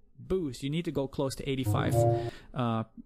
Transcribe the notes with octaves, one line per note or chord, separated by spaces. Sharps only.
G#2
C#3
F2
A#2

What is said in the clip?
boost, you need to go close to 85 uh,